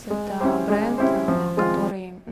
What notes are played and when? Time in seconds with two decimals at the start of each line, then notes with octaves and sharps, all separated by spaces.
0.10 G#3
0.40 C#4 E4 G4 C5
0.70 G#3
0.98 C#4 E4 G4 C5
1.28 F3
1.57 G#3 C4 F4